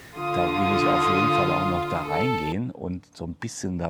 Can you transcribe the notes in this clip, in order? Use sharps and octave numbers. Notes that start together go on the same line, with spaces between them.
D3 F4 D#6
A4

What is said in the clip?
Da will ich auf jeden Fall auch noch da reingehen und so ein bisschen da